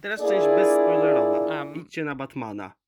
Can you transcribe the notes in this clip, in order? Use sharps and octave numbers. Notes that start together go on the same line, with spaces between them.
A#3 D4 E4 F4 G#4 D5